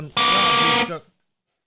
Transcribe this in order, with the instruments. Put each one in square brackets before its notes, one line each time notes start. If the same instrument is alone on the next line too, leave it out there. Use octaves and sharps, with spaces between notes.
[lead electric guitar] A#3 B3